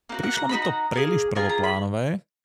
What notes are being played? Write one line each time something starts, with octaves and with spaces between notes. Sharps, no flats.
A#3 D#4 F#4
F#5
A#5
A#3 D#4 F#4 B5
A#5
A#3 F4 G#4
A#3 F4 G#4 G#5
A#5
B5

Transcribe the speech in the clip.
prišlo mi to príliš prvoplánové,